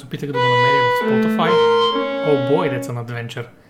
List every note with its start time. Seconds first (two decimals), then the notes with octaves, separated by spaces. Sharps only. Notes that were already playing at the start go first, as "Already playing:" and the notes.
0.35 B4
1.03 A3
1.44 A#4 C6
1.92 C#4